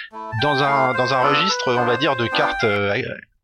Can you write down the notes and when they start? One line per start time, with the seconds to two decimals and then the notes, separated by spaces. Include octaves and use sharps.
0.12 A3 E4
0.31 A5
0.39 G5
0.66 A3 E4 F5
0.94 C5
1.22 B3 D4 F4 A4
1.49 B4
1.76 B3 D4 F4 C5
2.32 B3 D4 F4 G5
2.60 F5